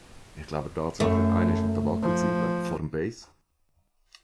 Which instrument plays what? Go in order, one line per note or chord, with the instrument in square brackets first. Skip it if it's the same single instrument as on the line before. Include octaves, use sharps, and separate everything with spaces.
[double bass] F#2 [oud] A3
[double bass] F3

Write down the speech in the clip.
Ich glaube tatsächlich, einer ist mit Tabakko gewesen, ich glaube, vor dem Bass.